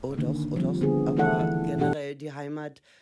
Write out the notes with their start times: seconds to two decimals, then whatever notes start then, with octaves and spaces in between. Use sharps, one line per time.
0.18 D3 D#3 A#3
0.56 F3 G3 C4
0.81 D3 B3 G#4
1.17 E3 A3 E4 A4 F#5
1.39 E3
1.78 B2 E3 D4 G4 A4 F#5